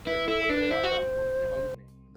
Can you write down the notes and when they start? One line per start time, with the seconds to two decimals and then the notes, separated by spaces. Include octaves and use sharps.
0.06 E4 B4
0.27 E4 A4
0.44 A4
0.49 D4 B4
0.70 E4 C5
0.84 F#4